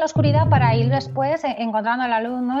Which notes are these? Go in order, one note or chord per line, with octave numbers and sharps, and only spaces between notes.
A2
A2
G2
G#2
C3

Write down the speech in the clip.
la oscuridad para ir después eh, encontrando la luz ¿no?